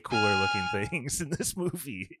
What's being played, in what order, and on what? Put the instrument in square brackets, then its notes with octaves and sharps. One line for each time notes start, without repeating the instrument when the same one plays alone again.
[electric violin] G#5 F6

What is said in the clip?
cooler looking things in this movie?